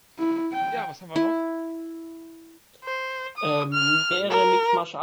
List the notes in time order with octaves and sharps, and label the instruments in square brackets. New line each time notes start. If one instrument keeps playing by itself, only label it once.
[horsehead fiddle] E4
G5
[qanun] E4
[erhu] C5
D#6
F6
A#4